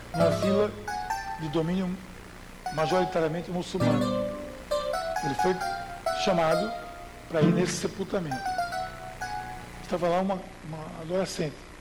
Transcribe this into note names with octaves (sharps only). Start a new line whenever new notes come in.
F5
G#2 F3 G#3 D5 E5
E5
C#5 D#5
F#5 G#5
G5 A5
F#5
G5
F#5 G#5
A#2 G3 B3 D4 D5
C#5
C5 D5
C5 D5
E5 F#5
F#5 G#5
F#5 G#5
F5 G5
E5 F#5
D#5 F5
G2 D3 F3 A3
G5
F#5
F5
E5 F#5
F#5 G#5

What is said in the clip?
numa vila de domínio majoritariamente muçulmano. Ele foi chamado para ir nesse sepultamento. Estava lá uma, uma adolescente,